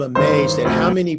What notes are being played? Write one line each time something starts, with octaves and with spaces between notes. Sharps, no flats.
A1 G2 D#3 C5
D2 C3 F3 A3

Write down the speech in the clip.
amazed at how many